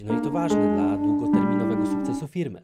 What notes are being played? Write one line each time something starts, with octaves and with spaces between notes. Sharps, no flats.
A#3 D4
D#4
D4
G#3
G3
E4
D#4
D4
C#4